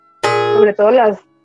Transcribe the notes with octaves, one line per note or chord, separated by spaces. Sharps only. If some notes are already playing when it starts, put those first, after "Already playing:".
A#2 G#4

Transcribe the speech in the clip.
sobre todo las